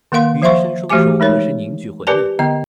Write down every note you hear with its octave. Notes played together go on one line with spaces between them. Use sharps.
D#3 A#3 A#4 F5 C6
F3 C5 E5 F5 C6 C#6
E3 A3 F#4 G4 G#5 D6
G#3 D#4 A#4 C#5
G4 A#4 B4 D5 G#5 A5
D3 B3 D#5